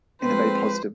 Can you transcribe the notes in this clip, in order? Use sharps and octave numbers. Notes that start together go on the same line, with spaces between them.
F3 G#3 C4 B4 C5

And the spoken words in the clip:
in a very positive